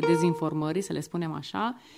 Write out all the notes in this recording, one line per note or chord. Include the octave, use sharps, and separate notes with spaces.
A#4